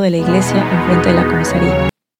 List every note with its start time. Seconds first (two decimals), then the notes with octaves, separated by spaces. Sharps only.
0.16 E2 B2 G#3 B3
0.49 D#4
1.45 D#2 C#3 F#3 C#5